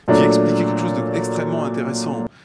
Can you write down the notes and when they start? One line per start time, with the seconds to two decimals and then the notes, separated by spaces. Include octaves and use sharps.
0.08 A#2 F#3 A3 D4